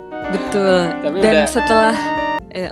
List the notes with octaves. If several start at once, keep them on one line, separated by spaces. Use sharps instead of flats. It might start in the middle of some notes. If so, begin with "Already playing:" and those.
Already playing: F#4
D#4 F#5
D4
C4
D4 F#5
C4
D4
D#4 G5
D4 A5
D#4
D4
D4 A#5
D#4
D5